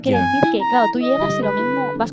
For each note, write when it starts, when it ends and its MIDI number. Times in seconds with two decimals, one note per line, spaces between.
0.14 0.51 80
0.61 0.90 82
1.02 1.39 75
1.43 1.94 71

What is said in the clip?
quiere decir que, claro, tú llegas y lo mismo vas